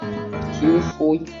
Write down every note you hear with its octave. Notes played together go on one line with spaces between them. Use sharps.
G#2
G#2
D#2 D#3
E2 E3